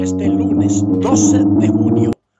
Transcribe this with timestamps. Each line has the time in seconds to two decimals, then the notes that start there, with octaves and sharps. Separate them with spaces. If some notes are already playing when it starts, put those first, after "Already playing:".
Already playing: F#2
0.24 G2
0.50 G2
0.57 G#2
0.89 F#2
1.12 G#2
1.22 G2
1.56 A2
1.87 A#2